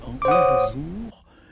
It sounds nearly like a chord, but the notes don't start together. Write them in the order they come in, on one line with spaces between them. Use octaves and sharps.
D6 C5 F#5 D#6 C#5